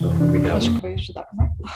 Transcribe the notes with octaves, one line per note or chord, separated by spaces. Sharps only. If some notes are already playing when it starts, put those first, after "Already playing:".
Already playing: C3 E3
D4
A#3